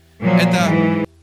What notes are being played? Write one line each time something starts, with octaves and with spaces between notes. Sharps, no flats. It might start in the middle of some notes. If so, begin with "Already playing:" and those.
A#2 F3 F#3 A#3
G#2 E3